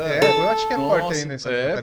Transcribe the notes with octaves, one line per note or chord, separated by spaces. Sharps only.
A4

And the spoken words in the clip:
Aham. É, eu acho que é Nossa, forte aí nessa é, pô.